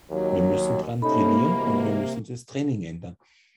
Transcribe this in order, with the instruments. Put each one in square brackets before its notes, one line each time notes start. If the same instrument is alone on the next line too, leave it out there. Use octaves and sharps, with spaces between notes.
[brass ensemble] D#2 [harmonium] F#3
[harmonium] C3 [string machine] A#3 [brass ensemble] C#4 D#4 A4 [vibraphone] B5
[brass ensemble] G#2 B2 E3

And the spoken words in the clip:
wir müssen dran trainieren und wir müssen das Training ändern.